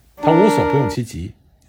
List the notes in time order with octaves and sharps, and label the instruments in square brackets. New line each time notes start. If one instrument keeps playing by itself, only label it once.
[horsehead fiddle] D4 A#4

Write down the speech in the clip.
他无所不用其极，